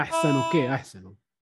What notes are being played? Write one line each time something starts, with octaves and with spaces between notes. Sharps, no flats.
E4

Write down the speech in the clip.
أحسن okay أحسن.